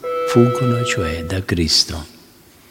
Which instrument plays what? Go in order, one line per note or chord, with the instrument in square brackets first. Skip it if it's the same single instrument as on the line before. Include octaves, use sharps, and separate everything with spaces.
[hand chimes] B4 [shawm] E5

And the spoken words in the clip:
fuggono cioè da Cristo.